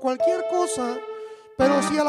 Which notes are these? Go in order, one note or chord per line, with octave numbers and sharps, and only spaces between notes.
A4 E5
G3 D4 D#4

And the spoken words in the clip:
cualquier cosa, pero si al